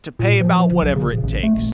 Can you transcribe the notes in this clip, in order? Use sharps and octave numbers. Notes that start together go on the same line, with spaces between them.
A#2
F3
G1
B1
C#3
D#1
A1
A3
D#1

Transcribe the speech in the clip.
to pay about whatever it takes